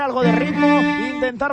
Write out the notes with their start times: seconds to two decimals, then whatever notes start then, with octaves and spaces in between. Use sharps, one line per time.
0.21 F3 D4
0.53 D4